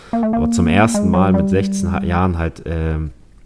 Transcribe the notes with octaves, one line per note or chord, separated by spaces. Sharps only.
A#3
A3
A#3
G#3
F#3
G3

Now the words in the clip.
Aber zum ersten Mal mit 16 Jahren halt ähm,